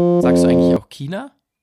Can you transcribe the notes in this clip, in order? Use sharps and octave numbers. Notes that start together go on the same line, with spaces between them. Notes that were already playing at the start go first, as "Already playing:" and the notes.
Already playing: F3
F2